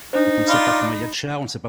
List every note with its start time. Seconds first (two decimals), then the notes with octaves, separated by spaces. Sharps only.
0.13 D4 D#4 C5
0.49 D4 F4 B5